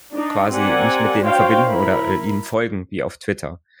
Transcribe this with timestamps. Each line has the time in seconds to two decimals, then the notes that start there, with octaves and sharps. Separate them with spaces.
0.14 D4 D#4
0.52 C4 G4 A#4 D5 F#5 G#5
1.21 D4 F#4 C5 C#5 F5 G5
1.68 E4 A#4 B5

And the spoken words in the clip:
quasi mich mit denen verbinden oder äh, ihnen folgen, wie auf Twitter.